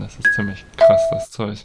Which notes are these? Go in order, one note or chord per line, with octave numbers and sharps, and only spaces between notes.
G#6
E5